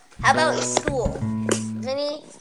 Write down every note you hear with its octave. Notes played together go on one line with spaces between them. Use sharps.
B2
A2
B2
C#3
C#3
A2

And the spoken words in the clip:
how about school? Vinny,